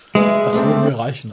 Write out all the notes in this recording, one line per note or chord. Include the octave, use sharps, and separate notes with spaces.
G#3 G#4 B4 E5
C3 A3 C4 D5 E5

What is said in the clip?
Das würde mir reichen.